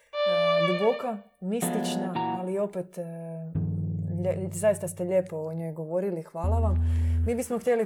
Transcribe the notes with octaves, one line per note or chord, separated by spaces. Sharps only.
D5
F3 F#3 G#3 B3 A4
A#2 E3 F#4 A#5
G2 D#3 F3
E2